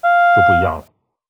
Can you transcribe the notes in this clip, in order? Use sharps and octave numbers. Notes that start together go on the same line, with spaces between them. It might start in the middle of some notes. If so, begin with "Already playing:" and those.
F5